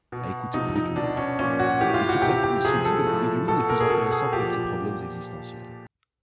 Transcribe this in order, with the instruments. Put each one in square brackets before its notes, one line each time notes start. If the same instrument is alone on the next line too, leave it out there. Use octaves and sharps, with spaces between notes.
[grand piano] B2
C3 F3 D#4
D#4
B2 D4
C#4
A#2 F3 C#4
F#4
A2 E3 G4
F4
F#4
C3 E3 G4
G4
C3 F3 G#4
A4
A2 F3
B2 A4
A#4
G#4
B2 A4
G#4
A#2 F3 G4